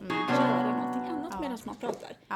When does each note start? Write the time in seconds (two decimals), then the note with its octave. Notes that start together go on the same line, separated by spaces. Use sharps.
0.10 D#4 F#4 G#4
0.28 C3 F#3 B3 C#4 D4